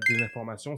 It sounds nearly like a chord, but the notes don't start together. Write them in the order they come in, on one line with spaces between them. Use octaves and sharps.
G6 C7 D#7 G#6 E7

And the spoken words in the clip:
désinformation,